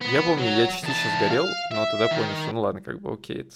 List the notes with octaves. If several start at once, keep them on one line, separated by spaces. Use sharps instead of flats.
B3
F#3
E2 A5
F5
E5
D#3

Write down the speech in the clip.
Я помню, я частично сгорел, но тогда понял, что ну ладно, как бы окей, это